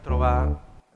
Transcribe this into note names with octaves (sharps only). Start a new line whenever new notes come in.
D2